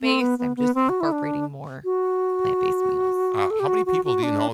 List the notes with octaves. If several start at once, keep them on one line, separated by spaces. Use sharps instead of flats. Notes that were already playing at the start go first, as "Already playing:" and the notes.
C4
B3
B3
B3
C4
F#4
E4
D4
F#4
A4
G4
F#4
F#4
F#4
D4